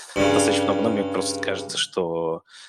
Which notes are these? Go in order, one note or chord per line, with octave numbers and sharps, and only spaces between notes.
G2 C#3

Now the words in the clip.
достаточно много. Но мне просто кажется, что